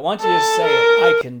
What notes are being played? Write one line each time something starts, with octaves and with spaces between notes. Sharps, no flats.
A4
A#4